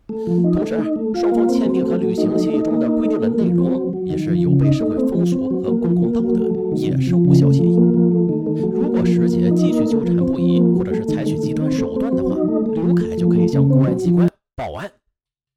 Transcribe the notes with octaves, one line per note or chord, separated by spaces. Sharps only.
A3
F3
D#4
A3
D#4
A3
F4
A#3
C4
F#3
A3
F#3
D#4
A3
D#4
A#3
D#4
A3
A#3
F3
C4
F#3
F#3
D#3
F3
C#3
D#4
A3
C4
F3
C4
F#3
A#3
F3
A#3
F#3
A3
F#3
D#3
C3
F3
C#3
A3
F3
A#3
F3
A3
D#3
A3
F#3
A#3
F3
A#3
F3
D#4
A#3
A3
F3
C4
F3
A#3
F#3
A3
D#3
A3
D#3
C4
A3
C4
F#3
D#4
A3
A3
F3
A3
F3
A3
C#3
C4
F#3
F3